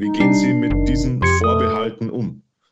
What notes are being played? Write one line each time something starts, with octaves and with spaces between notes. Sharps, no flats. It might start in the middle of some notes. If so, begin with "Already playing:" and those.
D#4
G3 D4 C7
F#1 D#3
F2 G4 C6 G#6 C#7
A3 D#6